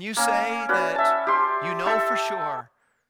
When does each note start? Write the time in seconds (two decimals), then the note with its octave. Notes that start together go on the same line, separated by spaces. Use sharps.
0.17 A#3 C#4
0.69 C#4 F#4 B4 D5
0.95 E5 A5
1.27 G4 C6
1.86 A4 E5 G5